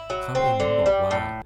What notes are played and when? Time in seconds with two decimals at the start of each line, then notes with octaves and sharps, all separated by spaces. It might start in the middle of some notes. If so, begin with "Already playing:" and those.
Already playing: E4
0.10 F#3
0.35 C4
0.60 D3
0.86 G3
1.11 A2